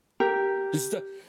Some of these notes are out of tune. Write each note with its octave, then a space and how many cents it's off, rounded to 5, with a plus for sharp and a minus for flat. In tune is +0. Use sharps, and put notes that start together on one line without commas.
G4 -5 A#4 +0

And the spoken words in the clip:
То есть это,